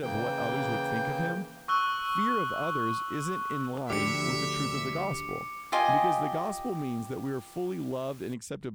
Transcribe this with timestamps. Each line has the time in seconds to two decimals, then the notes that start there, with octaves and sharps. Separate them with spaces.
0.03 C#3 E3 A#3 G5 G6
1.68 C#6 E6 F#6 G7
3.90 D2 D3 F3 D4 G4 E5 D6 C#7
5.72 F4 G4 D#5 G#5